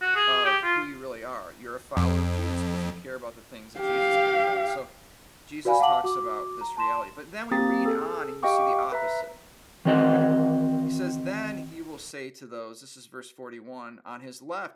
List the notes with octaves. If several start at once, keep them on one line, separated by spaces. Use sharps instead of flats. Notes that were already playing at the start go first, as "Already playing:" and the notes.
F#4
G#4
G4
F4
F2
G4 F5
F#4 B4 D5 F5 G#5 B5
F5 F#5 A5 D6 F#7
F#4 D6
A#5
A5 C6 E7
A#3 C4 G4 A#5 D#6 A6
G#4 A4
G4 D#5 F5 G5 C#6 D6
B4 E5 A#5
D#3 E3 C4 F#4 D#5